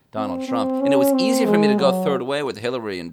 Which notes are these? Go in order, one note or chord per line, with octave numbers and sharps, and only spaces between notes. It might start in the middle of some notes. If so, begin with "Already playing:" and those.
C4
C4
C#4
C4
G#3
F#3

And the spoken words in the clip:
Donald Trump, and it was easier for me to go third way with Hillary and